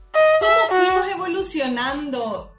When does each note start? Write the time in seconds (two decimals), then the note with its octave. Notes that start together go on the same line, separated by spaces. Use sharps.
0.15 D#5
0.44 E5
0.72 F#4